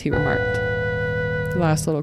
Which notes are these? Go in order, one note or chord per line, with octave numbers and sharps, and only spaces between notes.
D#1 G#1 B4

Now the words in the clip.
he remarked. Last little